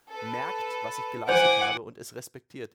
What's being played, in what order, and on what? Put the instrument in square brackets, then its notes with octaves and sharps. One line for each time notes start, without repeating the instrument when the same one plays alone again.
[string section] A4 B4
[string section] E3 G#5 D6 [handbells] C5 [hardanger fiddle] F#5